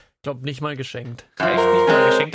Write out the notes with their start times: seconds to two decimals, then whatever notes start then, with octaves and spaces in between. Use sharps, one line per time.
1.40 F#2 F3
1.58 A#4
1.87 G#3 C4 C#4